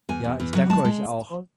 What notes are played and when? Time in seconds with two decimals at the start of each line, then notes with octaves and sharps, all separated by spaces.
0.09 E2 G#5
0.24 E2
0.40 E2
0.55 F#3
0.70 G#3 A5
0.85 G#3